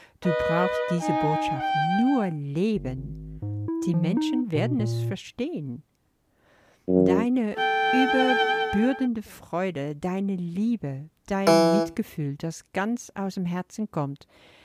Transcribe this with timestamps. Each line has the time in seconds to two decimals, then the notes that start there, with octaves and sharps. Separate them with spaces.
0.24 B4 D#5
1.01 D#4 G#5
1.59 G5
2.76 G1
2.97 G#1
3.42 G#2
3.68 E4
3.94 F3
4.17 D#4
4.55 B2
4.79 A#2
6.88 F#2
7.54 A4 G5
11.47 E3